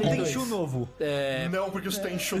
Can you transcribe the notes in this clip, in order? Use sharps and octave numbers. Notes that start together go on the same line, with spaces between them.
D3 E3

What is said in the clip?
Blade tem 2. Shu novo. É. Não, porque os Tenchu